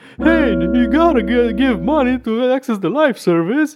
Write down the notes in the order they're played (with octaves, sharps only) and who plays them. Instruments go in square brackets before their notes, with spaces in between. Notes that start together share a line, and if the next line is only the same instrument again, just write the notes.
[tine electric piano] B1 A3 B3 E4 C#5 F6